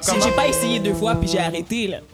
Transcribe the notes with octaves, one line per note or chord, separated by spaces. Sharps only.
E3 C5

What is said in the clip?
J'ai pas essayé deux fois puis j'ai arrêté là.